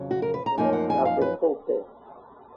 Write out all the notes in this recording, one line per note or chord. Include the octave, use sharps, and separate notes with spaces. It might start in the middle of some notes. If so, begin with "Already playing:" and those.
Already playing: F2 C#3 F#3
F#4
A#4
B4
A#5
F#2 F3 A#3 D#4 G#5
F#5
G#5
F5
B4